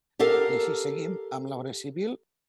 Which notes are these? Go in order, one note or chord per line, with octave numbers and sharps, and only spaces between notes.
G4 A4 A#4 F5